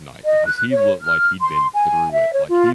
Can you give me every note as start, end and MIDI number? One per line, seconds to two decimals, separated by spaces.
0.24 0.46 75
0.46 0.62 90
0.72 0.91 73
1.01 1.30 89
1.41 1.67 84
1.74 2.07 80
2.11 2.30 76
2.32 2.43 73
2.48 2.68 65